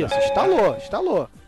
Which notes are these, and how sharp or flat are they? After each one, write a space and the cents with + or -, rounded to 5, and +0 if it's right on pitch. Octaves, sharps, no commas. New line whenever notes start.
C#5 -5 G#5 +15